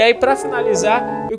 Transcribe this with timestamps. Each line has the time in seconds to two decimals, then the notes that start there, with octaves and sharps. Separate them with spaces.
0.15 F#4
0.29 G#4
0.41 D3 A4
0.58 B4
0.75 A3 C#4 E5
0.91 G#5
1.07 D3 A5